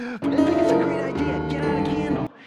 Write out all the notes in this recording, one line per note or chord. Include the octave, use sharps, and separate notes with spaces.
F#1 F#2 C#3 E3 D4
D#4
F4
E4
A4
F#1 F#2 C#3 E3 A#4
D#2 D3
G1 F#2 D#3 A4
C3 D#3